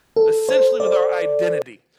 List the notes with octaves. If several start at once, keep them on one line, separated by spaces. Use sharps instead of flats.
A4
C5
D5